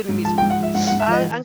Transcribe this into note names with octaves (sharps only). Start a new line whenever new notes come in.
G#2
F3 A5
G5
G#2
F#5
F3 E5
G#2 F#5
F#5
G#2
E5
F3 D#5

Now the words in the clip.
el mismo. Han,